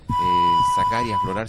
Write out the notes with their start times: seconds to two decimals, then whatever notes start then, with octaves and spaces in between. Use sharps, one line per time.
0.10 B5